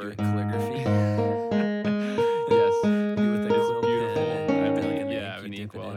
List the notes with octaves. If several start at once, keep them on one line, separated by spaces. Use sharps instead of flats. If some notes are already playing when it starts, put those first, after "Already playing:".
G#2
A#3
G#2
A#3
G#3
G#3
A#4
A#4
G#3
G#3
A#4
A#4
D#3
C#4
C#4